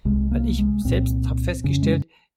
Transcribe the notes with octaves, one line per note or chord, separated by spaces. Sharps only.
C2 C3 G#3
A#3
G#3
C2 A#2 C4
F2 C#3 C#4
G#3